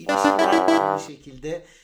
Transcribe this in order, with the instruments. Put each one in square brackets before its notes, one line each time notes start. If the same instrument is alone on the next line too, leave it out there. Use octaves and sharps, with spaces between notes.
[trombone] G2 [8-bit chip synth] D4
[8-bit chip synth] D4
[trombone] F#2 [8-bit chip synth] E4
[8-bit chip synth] E4
[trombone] G2 [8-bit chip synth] E4